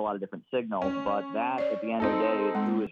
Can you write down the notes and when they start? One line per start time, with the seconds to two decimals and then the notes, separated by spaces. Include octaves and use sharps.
0.82 C#4
1.58 C#5 D5
2.00 C4 D#4 A4
2.55 G#3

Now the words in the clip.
lot of different signals. But that, at the end of the day, is who is